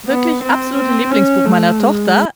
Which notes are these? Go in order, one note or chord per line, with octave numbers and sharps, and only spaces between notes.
B3
C4
C4
C#4
A3
G#3